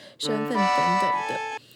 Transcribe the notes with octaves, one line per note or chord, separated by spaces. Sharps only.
D3
D5 F#5 B5 E6
A4 G#5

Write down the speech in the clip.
身份等等的，